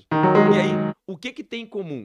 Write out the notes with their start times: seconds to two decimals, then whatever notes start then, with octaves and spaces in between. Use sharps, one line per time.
0.11 D#3
0.23 F#3
0.35 G#3
0.47 G#3